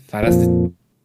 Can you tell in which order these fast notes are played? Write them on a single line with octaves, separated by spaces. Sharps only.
A#2 F3 F2